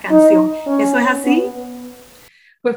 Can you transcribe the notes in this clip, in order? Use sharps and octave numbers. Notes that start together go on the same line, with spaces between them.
D#4
C#4
B3